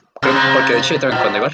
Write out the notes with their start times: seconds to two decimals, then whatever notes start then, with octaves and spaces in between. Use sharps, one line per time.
0.22 C3
1.12 A#2